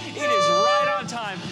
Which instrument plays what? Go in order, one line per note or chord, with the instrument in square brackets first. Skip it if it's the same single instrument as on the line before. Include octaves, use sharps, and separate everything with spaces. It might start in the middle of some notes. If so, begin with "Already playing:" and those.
[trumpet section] D5